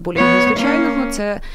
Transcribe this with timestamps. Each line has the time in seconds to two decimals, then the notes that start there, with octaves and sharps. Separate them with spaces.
0.16 B3 C#5
0.57 A#3 C#4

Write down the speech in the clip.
булінгу звичайного, це